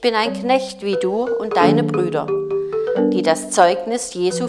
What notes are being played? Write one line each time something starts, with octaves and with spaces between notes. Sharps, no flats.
G3 C4 C#5
B4
A#4
G#4
D#3 F#3 A#3 D4 A4
G#4
G4
G4
A4
B4
G3 B3 D4 A#4
C5
F3 B4